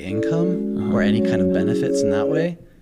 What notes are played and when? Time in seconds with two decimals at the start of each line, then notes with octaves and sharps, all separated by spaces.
0.08 C#4 E4 A4 D5
0.45 G#3 C#4 F#4
0.80 G#3 C#4 F#4
1.16 F#3 C#4 F#4 C#5
1.52 C#4 E4 G#4
1.88 C#4 G#4 C#5
2.23 C#4 E4 B4 D5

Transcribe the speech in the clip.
income Uh-huh. or any kind of benefits in that way